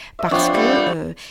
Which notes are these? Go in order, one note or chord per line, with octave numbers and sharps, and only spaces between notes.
D#5 E5
F3 B3 C4 D4 F4 C#5 D5
G3 A3 B3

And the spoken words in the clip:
parce que euh,